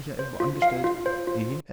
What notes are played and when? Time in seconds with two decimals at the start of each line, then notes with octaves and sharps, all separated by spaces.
0.19 C5
0.40 F4
0.62 F5
0.84 F4
1.06 C5
1.27 F4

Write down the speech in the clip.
ich ja irgendwo angestellt, mhm.